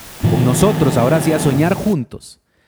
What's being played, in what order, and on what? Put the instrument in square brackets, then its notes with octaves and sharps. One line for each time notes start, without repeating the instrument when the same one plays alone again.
[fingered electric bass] G2 A#2 D#3 F3